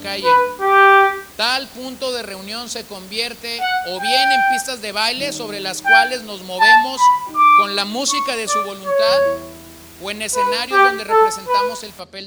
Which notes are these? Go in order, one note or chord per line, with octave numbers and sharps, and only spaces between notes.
B4
G4
F#5
G5
G5
A5
B5
D6
C#6
D5
C#5
B4
G4
A4
B4